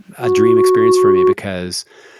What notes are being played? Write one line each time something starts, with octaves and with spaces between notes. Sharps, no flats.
F#4